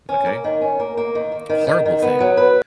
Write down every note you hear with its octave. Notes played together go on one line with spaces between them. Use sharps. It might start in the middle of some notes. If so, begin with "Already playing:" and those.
C#4
A#3
D#3
C#4
A#3
A#3
D#3
A#3
D#3
D#3
D#3
B3
F#3
B4